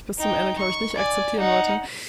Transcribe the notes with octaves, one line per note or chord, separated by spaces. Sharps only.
D#4 G5
C#6
D5 G#5
D#4 F#5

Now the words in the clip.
ich bis zum Ende, glaube ich, nicht akzeptieren wollte.